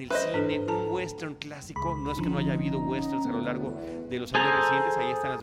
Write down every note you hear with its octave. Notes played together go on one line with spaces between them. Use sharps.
B4 C5 D#5 E5
G#2 D4 A4
A4 A5 A#5
C#2 B5
G#1 D3 F3 C#4 D#4 A#5
D2 A2 B3
E2
G#4 A4 C5 G#5 A#5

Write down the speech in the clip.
el cine, un western clásico, no es que no haya habido westerns a lo largo de los años recientes, ahí están las